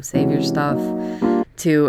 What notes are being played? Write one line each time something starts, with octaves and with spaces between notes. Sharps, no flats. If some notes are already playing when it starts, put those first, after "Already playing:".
C3 E3 G#3 C#4 F#4
F#3 A#3 D#4
G3 A#3 D4 F4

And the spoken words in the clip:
save your stuff to